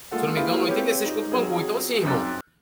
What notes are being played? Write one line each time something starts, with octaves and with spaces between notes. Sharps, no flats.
G#3 A#3 F4 A4 F#5
A#3 E4 G4 G#4 B4 F5
C4 G4 A4 B4 C#5
D#4 F4
F#3 C4 F4 G#4
F#2 C4 D#4 D6 F#6 A6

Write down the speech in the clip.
Se eu não me engano, no 86 contra o Bangu. Então, assim, irmão.